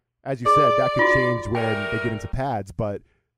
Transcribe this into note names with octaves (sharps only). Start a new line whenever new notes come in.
G#4 D5
F4 F#4
G3 A3 A#4 G5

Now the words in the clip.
as you said, that could change when they get into pads, but